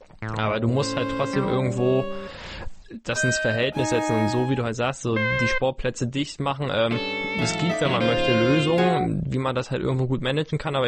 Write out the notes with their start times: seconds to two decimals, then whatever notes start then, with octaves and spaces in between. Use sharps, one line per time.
0.22 A2
0.76 C#4 C5
1.33 G3
1.76 C#5
3.15 D#5 G6
3.74 D#4 G#5
5.16 C5
6.92 G2 C#4 A4
7.39 G#2 E3 F#3 E5 F5
7.69 D#4 A4 D5 E5
7.85 G2 A#2 C#3 E3 F#3
8.01 A#1 D#2 C#3 F4 C5
8.78 F#4 G#4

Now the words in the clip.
aber du musst halt trotzdem irgendwo das ins Verhältnis setzen und so wie du halt sagst, so die Sportplätze dicht machen. Ähm, es gibt, wenn man möchte, Lösungen, wie man das halt irgendwo gut managen kann, aber